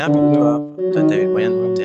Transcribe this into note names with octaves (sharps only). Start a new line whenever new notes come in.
D3
F#3
F#3
D#3
F#3